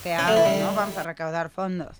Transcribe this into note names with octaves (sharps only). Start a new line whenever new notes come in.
C#4
A3
E4
G3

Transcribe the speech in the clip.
¿Qué hago? ¿No? Vamos a recaudar fondos.